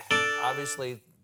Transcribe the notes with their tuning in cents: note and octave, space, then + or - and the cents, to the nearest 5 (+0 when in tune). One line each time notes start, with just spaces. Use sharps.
D4 -5 A4 +0 D5 +0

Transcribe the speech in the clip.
obviously,